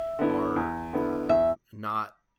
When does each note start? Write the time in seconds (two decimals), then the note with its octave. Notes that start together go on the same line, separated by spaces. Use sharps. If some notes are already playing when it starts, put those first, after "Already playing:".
Already playing: E5
0.19 D3 B3 E4
0.56 E2
0.93 D3 B3 E4
1.29 E2 E5